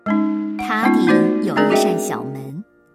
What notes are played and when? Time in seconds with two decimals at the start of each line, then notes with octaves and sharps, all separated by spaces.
0.06 G#3 C#4 D#4
0.59 F#5
0.82 G#3 B3 C#4 D#4 F4
1.07 A3 D#4 F#4 C5 D5
1.56 G#3 C4 D4 G#4 A#4 D5
1.70 F#4 G#4 D#5 E5 G5